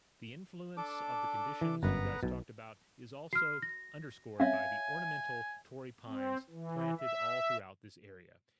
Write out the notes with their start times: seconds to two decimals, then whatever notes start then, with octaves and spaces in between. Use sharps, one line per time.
0.77 D4 A4 D6
1.61 E3
1.83 G1 F#2 B3 B4 A#5
2.23 B1 B2
3.33 F#4 F6 C7
3.62 A#6
4.40 G3 C4 C#4 C#5 E5 F5 G#5
6.06 C4
6.50 E3
6.99 E5